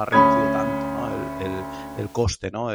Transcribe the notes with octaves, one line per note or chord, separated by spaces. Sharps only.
D2 C#4 B5 D#6 G#6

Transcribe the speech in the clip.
Ha reducido tanto, ¿no? El, el, el coste, ¿no?